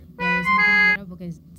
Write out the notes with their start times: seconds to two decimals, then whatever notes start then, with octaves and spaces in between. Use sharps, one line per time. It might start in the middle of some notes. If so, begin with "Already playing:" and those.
0.20 B4
0.45 C6
0.58 G#4